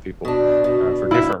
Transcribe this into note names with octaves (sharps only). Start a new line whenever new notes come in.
B2 D4
B2
E4 E5